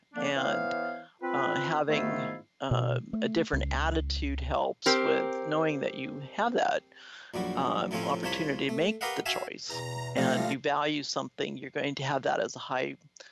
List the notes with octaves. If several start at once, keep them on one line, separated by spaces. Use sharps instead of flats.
D3 F3 A#3 C4 D4
E3 B3 C5 C#5 F5
C4 F4 B4
G#2 D#3 A3 B3 E4 F4
B2
A3
C#2
C4 G4 A#4
A#1 F#2 G3 F#4
A2 C3 F3 C4 C#4 F4
C2 C3 F4 C#5 A5 B5
A3
G4 A#4 B4 D#5 F5 F#5
F#4 E5 F5 G#5 A5
E2 B2 A#5
F3 G3 A3 E4 G4 F5 A#6